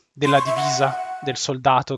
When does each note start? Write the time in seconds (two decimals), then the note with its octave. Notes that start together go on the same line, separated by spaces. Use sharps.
0.25 C6
0.35 C#6
0.46 E5
0.57 F#5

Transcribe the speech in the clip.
della divisa del soldato